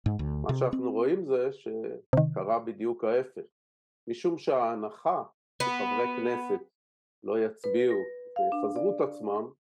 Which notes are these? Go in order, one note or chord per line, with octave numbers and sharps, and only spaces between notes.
G#2
D2
C3
C4
C3 D#3
B3
B4
A#6
F5
D4
D5